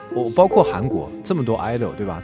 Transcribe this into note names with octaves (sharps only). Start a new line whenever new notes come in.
F4
A4 C5 G5
E4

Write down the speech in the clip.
我包括韩国这么多 idol 对吧？